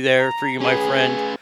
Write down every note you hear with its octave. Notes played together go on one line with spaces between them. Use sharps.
A#5
C#4 G#4 B4